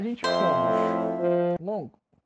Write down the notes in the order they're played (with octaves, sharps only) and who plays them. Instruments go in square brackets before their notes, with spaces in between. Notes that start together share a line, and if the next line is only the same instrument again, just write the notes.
[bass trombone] F2 [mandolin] C5 C6 [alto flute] E5
[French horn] A2
F3